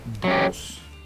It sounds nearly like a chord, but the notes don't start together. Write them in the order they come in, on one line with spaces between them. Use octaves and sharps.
F#3 C#4 G4